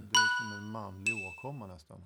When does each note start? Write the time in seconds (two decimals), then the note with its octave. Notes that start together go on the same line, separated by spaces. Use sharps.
0.15 B5 F#6
1.07 E7